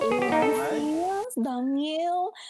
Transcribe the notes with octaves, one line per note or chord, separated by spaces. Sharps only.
C#5
G#4
G4
D#4
A4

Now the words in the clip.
Eran feas, da miedo.